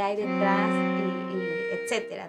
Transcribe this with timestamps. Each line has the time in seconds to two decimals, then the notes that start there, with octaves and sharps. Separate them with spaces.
0.20 F#3 C4
1.35 A#4